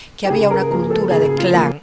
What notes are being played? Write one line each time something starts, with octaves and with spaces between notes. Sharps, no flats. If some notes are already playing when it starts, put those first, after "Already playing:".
G4
C#3 G#4
A#4
F3 A#3 A#4
A4
C#3 G#4
F4
F3 A#3